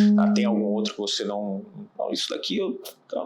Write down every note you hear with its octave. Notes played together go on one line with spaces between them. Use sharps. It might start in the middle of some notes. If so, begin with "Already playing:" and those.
Already playing: G#3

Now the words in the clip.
Ah, tem algum outro que você não. não isso daqui eu